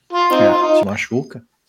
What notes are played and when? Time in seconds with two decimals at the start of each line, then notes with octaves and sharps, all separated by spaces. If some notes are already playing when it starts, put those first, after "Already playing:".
0.13 F4
0.31 C4 D#4
0.51 F4
0.63 D#4